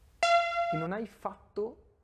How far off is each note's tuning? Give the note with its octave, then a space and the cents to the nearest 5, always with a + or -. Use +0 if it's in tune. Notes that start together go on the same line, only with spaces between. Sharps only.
F5 -35